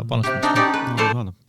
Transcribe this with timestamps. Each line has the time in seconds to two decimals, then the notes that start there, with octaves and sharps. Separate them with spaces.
0.23 C3 G4
0.43 C4 D4 D#4
0.55 C#4 D#4 G4 D5
0.74 B4
0.97 A4 C5 D5 F5